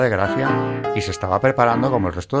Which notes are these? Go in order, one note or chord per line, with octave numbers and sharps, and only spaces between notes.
G3 E4 E5 F#6
A#1 D3 C4 G4 C6 F#6
G#4 F5
F2 D3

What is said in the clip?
de gracia y se estaba preparando como el resto